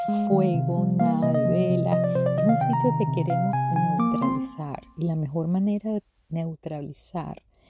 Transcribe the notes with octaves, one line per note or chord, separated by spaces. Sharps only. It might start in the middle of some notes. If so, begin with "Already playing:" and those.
Already playing: F5
G#3
D#3
C3
G3
A#3 F5
C3 D#5
D#5
F3
C3
F3 D#5
D5
C3 C5
D5
D#3 D#5
F5
C3 G5
A#5
D#3
C3
C3 F5
C3 G#5
F3 G#5
A#3 D6
C4 C6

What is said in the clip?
fuego, nada de vela. Es un sitio que queremos neutralizar y la mejor manera de neutralizar